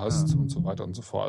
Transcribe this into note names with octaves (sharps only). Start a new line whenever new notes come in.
D#3
C3
C#3
F3